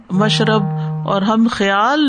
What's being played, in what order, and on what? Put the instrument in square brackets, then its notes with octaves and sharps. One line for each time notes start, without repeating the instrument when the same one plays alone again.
[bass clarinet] D#3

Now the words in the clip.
مشرب اور ہم خیال